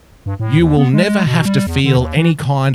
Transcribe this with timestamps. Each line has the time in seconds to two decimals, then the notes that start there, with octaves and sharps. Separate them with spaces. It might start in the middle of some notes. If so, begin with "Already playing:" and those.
0.26 G2
0.40 A2
0.60 D#2
0.77 B3
0.93 G#3
1.26 B2
1.45 G3
1.67 E2
1.84 D3
1.97 D#2
2.17 E3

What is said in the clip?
you will never have to feel any kind